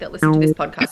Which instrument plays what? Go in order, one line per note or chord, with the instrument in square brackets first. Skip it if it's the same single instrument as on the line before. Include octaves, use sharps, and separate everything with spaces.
[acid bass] D#3